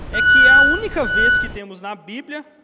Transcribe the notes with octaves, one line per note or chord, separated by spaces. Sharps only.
F#6
F#6